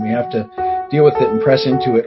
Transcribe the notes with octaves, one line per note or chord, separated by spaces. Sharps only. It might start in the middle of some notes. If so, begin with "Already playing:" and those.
Already playing: F#4
F#4
A4
F#4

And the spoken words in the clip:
we have to deal with it and press into it